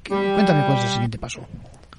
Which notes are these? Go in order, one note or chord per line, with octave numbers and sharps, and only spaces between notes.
G3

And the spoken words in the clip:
cuéntame cuál es el siguiente paso.